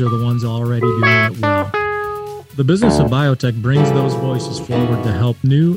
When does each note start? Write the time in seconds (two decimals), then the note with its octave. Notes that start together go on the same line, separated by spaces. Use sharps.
0.06 D6
0.81 F#4 A4
1.02 C#5 E5
1.43 D4
1.74 G#4
2.82 D2
3.75 C#3 E3 F3 G3 F#4 A4
4.71 E2 B2 A#3 D#4 F#4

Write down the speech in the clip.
are the ones already doing it well. The business of biotech brings those voices forward to help new